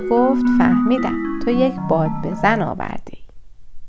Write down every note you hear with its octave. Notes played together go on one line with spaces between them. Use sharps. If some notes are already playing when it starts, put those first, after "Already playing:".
Already playing: G#3 F#4
B3
B3
G#3
E4
C#4
F#3
D#3
A3
D#3